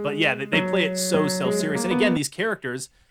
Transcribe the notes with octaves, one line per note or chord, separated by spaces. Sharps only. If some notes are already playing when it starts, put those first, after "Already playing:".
Already playing: G#3
F#3
F#3
G#3
G#3
A#3
B3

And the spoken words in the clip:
But yeah, they, they play it so self serious, and again, these characters